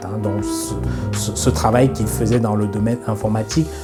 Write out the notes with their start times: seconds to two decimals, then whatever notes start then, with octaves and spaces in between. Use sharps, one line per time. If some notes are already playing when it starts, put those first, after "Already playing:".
0.21 E4
0.68 B1
0.99 G#2
1.32 D#2
1.65 A3
1.95 B1 D3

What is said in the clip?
Hein. Donc ce, travail qu'il faisait dans le domaine informatique